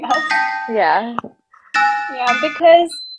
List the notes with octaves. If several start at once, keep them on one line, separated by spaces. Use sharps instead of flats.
D#6 A#6
G5 A5 G6 B6 C7
G#5 E6 F#6 A6 A#6 E7
D#6 F#6 A6 C7 D7 E7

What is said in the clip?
guess. Yeah. Yeah, because